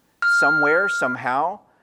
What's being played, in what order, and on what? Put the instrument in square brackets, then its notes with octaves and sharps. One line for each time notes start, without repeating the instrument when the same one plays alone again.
[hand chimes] F6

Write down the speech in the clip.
somewhere, somehow,